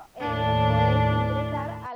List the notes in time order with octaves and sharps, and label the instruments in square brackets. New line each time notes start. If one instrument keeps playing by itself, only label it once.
[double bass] D#2 A2 [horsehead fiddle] D4